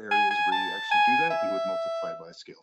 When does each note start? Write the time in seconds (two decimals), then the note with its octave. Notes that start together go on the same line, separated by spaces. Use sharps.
0.11 G#5
0.31 G#5
0.52 A5
0.91 G#5
1.30 E5